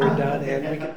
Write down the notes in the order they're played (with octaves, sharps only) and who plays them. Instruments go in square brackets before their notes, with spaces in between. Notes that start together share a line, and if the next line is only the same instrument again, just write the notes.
[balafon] D3 E3 A3 A#3 A4 B5